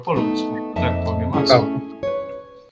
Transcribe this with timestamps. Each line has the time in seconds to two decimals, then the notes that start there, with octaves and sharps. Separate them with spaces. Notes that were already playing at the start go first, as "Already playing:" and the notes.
0.16 A3 B3 D#4
0.76 F2 A#3 A4 D#5 E5 A5
1.33 A3 C#4 E4 G#4 A4
2.03 B4 C#5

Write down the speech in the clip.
po ludzku, tak powiem, a co?